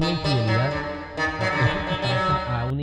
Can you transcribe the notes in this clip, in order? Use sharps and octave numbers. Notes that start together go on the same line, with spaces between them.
D#3
G3
F#3
D3
D#3
F#3
D3
D#3
F#3
G3
F#3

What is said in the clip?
una infidelidad. Eso se parece a una